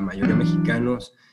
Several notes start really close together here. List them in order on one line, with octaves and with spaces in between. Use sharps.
B3 F#3 D4 E3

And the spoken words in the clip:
mayoría mexicanos,